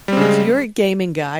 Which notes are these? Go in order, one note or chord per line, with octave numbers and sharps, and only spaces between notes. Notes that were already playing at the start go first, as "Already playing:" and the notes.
C#3 G3 G#3 C4